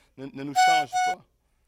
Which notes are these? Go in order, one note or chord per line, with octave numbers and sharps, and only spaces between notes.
F#5
F#5